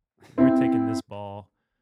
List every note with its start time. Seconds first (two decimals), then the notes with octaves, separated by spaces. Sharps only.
0.38 C4 E4